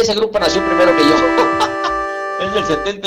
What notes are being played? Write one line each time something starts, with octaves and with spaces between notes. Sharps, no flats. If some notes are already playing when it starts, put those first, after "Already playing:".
E4 G4 D5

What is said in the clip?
ese grupo nació primero que yo. es del 70